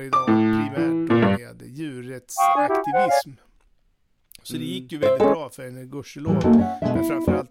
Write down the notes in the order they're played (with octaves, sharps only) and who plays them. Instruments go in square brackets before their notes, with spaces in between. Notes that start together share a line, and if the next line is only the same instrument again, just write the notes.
[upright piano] D6
A2
E3
A#2
G2
[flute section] F5 G5 C#6 D#6
D4 G#5
E4 F#4 G4
G#5
C5 F#5 G5
C#5 D5 F5 G#5
[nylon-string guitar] C5 E5
[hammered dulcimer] G#3 C#4 [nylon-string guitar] A4
[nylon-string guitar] A2 E3 G3
A3 A#3 C#4 D#4 F#4 A4
C#4 C#5 D#5 E5 F#5
B2 E3 G#3 A3 D4 E5
E4
C#4 D#4 F#4 C5 D5